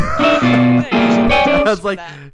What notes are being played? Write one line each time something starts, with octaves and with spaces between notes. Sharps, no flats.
D4 D#4 F#4 G4 A#4 E5
B2 F4 F#4 D5
G3 A3 A#3 F4 G#4 A4
C#5 D5 G5 G#5
C#4 D5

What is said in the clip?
Good, be I was like, that.